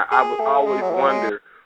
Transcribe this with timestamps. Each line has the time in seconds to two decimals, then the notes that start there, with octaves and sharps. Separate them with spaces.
0.12 G#4
0.40 A3
0.66 G#3
0.81 F#3
0.90 E3
0.94 F#3
1.09 G#3